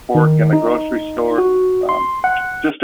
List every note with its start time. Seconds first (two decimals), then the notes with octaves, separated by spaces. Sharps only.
0.15 D#3
0.53 D#4
1.38 F#4
1.89 C6
2.24 F#5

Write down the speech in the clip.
pork in the grocery store. Um, just